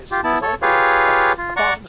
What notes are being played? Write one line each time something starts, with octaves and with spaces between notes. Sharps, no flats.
F4 G4
B3 E4 A5
A4 C#5
F4 G4 G#4 B4 C#5 F5
F4
D5 F#5 A#5 C#6